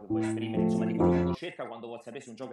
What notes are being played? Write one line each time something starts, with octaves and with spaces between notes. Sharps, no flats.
A2
F3 A3
F2